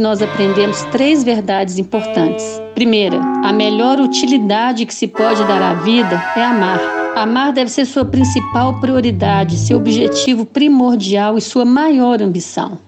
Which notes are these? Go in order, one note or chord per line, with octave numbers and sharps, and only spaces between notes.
D3 D4 D#4 F4 C5
A3
C4 F#4 G#5
C#4 G4 A4 E5 A5 B5
E5 F#5 G#5 A#5 C6
E4 G#4 C5 F#5
G2
A5
C#6
G#2
G2
E3
A2
D4
A4
C#5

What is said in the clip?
nós aprendemos três verdades importantes. Primeira, a melhor utilidade que se pode dar à vida é amar. Amar deve ser sua principal prioridade, seu objetivo primordial e sua maior ambição.